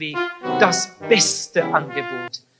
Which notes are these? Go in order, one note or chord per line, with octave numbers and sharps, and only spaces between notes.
F4
C3 D#3 F#3 B3 F#4
G2 D#3 G3
C#3 E3 G3 B3 E4
F4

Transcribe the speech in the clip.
Weg das beste Angebot.